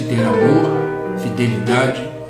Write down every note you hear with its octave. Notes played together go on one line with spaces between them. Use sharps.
B2
C5
B4
A4
D#3 G4
B3
F#3
B2
B2 F#4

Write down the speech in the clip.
ter amor, fidelidade,